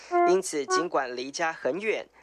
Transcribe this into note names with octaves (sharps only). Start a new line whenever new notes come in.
F4
F#4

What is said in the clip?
因此尽管离家很远，